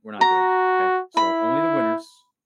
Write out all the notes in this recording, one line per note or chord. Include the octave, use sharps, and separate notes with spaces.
F#4 A#5
E4 B5